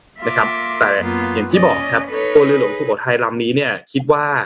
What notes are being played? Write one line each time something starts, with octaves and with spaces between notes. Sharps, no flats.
A#3 F4 E5 D6
F#2 A#3 B3 F4
C#4 D5 D#5
D#4 A4 B4 C#5
G#4